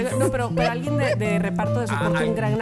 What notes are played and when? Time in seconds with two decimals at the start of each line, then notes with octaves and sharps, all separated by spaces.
0.11 A2 C5
0.50 E3
0.87 A#2 D5
1.25 F3 E5
1.63 A2 D5
2.01 E3 C5
2.39 C3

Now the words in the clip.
No, pero, pero alguien de, de reparto de Ah, soporte, ay. un gran